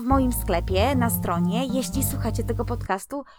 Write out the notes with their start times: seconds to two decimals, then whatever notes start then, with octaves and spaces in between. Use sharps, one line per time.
0.11 A1 D#2 F#3
0.69 F2
0.91 G#2 F3
1.36 F3
1.69 G3
1.92 G#1 G2 D3